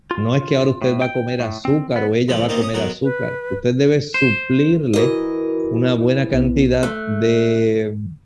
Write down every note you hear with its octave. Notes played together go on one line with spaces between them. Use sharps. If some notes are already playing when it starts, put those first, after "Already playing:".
F4
A2
G5
A2
C4
B3
C#2 C3 F3 A3 F4 B5
D#3 G3 A#3 C4 D#4 F4
C#4 D#6
B1 B2 D#3 F#4 A#4
B4
C5
E3 F#4 A#4 D#5
B1 B3
A3 F#6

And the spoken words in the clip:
No es que ahora usted va a comer azúcar o ella va a comer azúcar. Usted debe suplirle una buena cantidad de